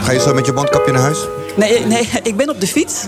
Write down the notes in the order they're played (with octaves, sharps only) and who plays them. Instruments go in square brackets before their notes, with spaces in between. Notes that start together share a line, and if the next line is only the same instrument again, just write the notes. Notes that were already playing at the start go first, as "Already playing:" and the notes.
Already playing: [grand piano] A#2 F3
D5
G#4 B4
D5
G#4 B4
A#2 F#3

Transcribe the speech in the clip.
Ga je zo met je mondkapje naar huis? Nee, nee ik ben op de fiets.